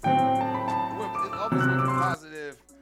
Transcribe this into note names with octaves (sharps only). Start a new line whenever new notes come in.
A2 F#3 C4 G5
A5
B5
A5
D6
E6
C3 F#3 C4 E6
F#6
E6
D6
C6
D6